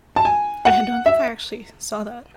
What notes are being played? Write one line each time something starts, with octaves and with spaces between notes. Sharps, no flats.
A5
G#5
F#5
E5